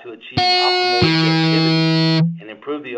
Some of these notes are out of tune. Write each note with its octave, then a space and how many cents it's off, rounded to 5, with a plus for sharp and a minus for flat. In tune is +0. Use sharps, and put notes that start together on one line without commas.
F#4 -35
E3 -35